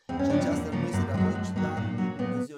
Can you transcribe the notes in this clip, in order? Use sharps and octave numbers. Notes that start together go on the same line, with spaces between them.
E2 C4
C#4
C#3 F3 D4
C4
E2 A#3
C#3 F3 A#3
F#2 A#3
D#3 F#3 G#3
F#2 A3
D#3 F#3 A#3
A#2 A#3
F#3
A#2 B3